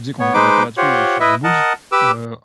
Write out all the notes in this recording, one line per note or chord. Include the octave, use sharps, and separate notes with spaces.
B3 C#5
G#3 D#4 B4 C5 D6
F4 G4 C5 C#5 F#5
E4 B4 D#5 E5
A#4 D#5 F#5 A5
G4 B4 D6 E6